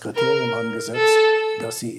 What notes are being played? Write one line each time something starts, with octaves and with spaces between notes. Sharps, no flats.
A#4
A4